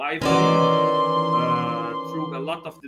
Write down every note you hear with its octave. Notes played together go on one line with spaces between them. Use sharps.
D#3 E3 C#4 F#4 D5 C6